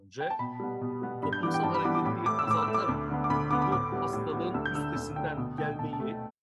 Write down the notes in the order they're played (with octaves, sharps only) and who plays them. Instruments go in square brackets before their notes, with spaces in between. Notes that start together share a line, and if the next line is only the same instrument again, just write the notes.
[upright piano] G5
A5
B2 B5
G3 B3
B2
G3 B3
G2 B5
G6
E3 G3 B3 D6
G5
G2 A5
B5
E3 G3 B3 D6
D6
A2 B5
A3 D6
E6
A2 D6
E6
A3
D6
D2
D3 B3
D6
D2 B5
D3 B3 D6
B5
A2 D6
G3 B3
A2
G3 B3
D2 E6
G6
D3 A3 E6
D2
D3 A3 G5
B2
A3 G5
B2 A5
A5
A3